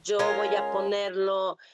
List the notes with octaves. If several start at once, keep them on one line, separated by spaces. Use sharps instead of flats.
G#3 C#4 F4 A#4